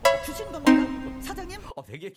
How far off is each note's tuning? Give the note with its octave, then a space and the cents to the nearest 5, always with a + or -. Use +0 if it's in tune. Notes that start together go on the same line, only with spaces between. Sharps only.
C#5 -5 E5 +25 B5 +0
C4 +0 D#4 +0 C6 +0